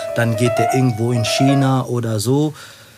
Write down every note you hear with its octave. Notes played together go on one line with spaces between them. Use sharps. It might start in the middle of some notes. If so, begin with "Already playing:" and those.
Already playing: D#5 E5
D5
D5
D#5
E5
F5
F#5
D#5
E5
F5
C#5